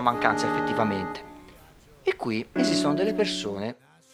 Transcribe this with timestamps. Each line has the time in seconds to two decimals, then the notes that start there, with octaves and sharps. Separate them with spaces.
0.12 D#2 D4 G#4 D#5
2.56 F#3 D4 E4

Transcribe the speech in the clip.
mancanza effettivamente. E qui esistono delle persone